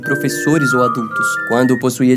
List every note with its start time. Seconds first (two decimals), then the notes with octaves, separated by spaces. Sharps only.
0.03 D4 F4 A#4 D5 G6
0.30 A6
0.57 F6
0.71 D#6
0.84 D6
0.98 D6
1.10 G4 C5 F6
1.37 A6
1.64 A#6